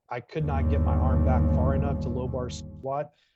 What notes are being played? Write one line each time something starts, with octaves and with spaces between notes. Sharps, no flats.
G1 D#2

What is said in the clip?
I could not get my arm back far enough to low bar squat.